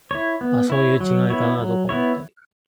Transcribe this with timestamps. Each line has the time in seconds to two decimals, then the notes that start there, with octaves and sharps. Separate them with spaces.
0.11 E4 C#5
0.41 B3
0.70 E4 C#5
1.01 F#3
1.30 B3 E4 C#5
1.59 F#3
1.89 B3 E4 C#5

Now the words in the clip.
らあ、そういう違いかなとか思ったり。